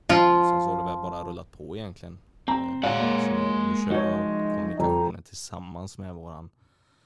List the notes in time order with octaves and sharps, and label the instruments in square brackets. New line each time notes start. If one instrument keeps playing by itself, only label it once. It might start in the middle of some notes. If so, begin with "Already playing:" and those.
[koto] F3 F4
[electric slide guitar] C4 [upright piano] A#5
[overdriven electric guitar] G#3 F#5 [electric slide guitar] F#4 D5 [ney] C#5 [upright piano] F5
[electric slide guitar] A#3 A#4
[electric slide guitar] F3 D#4 [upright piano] F#4 C#5 [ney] D#5
[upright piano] F2 [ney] A#5